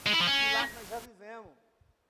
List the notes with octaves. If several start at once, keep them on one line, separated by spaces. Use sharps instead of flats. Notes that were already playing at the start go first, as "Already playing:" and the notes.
G#3
E4
F3
C#4